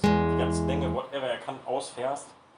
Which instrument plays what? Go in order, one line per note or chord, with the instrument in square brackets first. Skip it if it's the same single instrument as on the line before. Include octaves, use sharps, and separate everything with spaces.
[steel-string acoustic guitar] E2 G#3